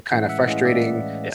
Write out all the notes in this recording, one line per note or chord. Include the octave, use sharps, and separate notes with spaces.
A2 E3 G#3 C#4 E5 F#5
E5 F#5
A2 E3 G#3 C#4 D#5 F5
D5 E5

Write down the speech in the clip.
kind of frustrating yeah